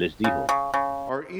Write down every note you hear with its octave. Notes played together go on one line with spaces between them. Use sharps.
C#3
C#3
C#3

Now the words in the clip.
les dijo,